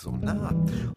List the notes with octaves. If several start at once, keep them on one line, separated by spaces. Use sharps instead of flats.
B1
F#1 F2 G#2 G#3
D2 G2 B2
D#2 G#2 E3 G3
B1 A#2